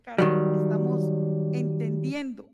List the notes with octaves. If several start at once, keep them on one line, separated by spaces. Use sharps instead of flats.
D#3 F#3 G3